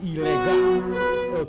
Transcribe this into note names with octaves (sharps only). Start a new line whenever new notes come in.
F#3 B3 F#4
B4